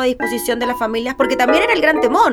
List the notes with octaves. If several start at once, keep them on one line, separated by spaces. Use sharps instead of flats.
D4 F4
B5
E4 F#4 B4
D4 F4 A4 A#4 C5 D#5
E4 A4 F#5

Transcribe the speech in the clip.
a disposición de las familias, porque también era el gran temor,